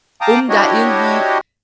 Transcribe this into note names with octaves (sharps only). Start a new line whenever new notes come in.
F5 G5 A5 A#5 D6 D#6
D4 E4 F#4 G4 C#5 D#5